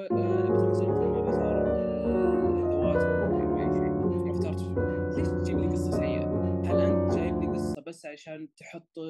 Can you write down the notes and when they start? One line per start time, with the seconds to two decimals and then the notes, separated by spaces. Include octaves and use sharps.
0.10 G#2 D#3 F#3 F4
0.30 F#4
0.49 G#2 D#3 F#3 G#4
0.69 A#4
0.88 D2 D3 F#3 G#4
1.01 A#4
1.14 A#4
1.27 D2 D3 F#3 B4
1.40 D#5
1.53 D5
1.65 D#2 D#3 F#3 D5
2.04 D#2 D#3 F#3 A#4
2.14 F#4
2.24 F4
2.34 D#4
2.42 F2 D3 F3 F4
2.63 D#5
2.82 F2 D3 F3 D5
2.95 B4
3.08 A#4
3.20 D2 D3 F#3 G#4
3.30 F4
3.40 D#4
3.50 F4
3.59 D2 D3 F#3 F#4
3.99 F#2 F3
4.37 F#2 F3
4.76 F2 D3 F#3 B4
5.15 F2 D3 F#3
5.53 F2 D3 F#3
5.92 F2 D3 F#3 D#5
6.31 F#2 F3
6.70 F#2 F3 D5
6.89 D#4
7.09 D2 D3 F3
7.48 D2 D3 F3